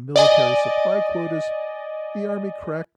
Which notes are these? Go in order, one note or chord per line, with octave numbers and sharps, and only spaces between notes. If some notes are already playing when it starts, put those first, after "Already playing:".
D5 D#5 G#5